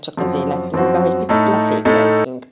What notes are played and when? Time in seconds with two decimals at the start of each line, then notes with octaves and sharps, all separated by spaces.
0.17 F#2 F3 C4 F#4
0.74 F#2 F3 C4 F#4
1.29 A2 A3 D#4 A4
1.85 A2 A3 D#4 A4